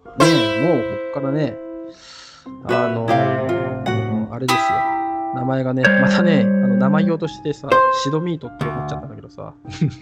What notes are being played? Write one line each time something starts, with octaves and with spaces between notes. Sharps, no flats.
E4 C5
F#4 B4 E5
C3 E4 G4 F5
F4
A2 F#4 F#5
E4 G4 B5 D#6
G3 C5 C#5
C5
D2